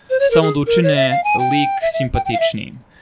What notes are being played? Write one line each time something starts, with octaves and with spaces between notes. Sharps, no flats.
C5
C#5
A#4
G#4
A#4
C#5
E5
F5
G#5
G5
E5
E5
G5
G5
F5
E5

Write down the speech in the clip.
samo da učine lik simpatičnijim.